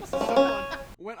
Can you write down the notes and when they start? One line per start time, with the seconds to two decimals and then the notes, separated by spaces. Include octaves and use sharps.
0.13 C#4
0.21 A3
0.29 A#3
0.36 C#4